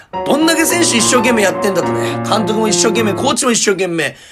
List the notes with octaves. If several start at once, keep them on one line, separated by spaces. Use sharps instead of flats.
F#3 A#5
F#3 A#5
A#5
A#2 B5
B5
A#2 C6
A5
F#3 A#5
F#3 C6
A#2 A#5
A#2
F3
F3
A2